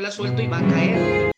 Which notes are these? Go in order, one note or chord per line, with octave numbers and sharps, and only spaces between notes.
G#2 B2
C#3 E3 F#3 G3 C4
D#2 G#2 F4 G#4 C5